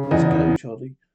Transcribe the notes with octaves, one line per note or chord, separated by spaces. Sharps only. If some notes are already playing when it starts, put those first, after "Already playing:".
Already playing: C#3
E2 D#5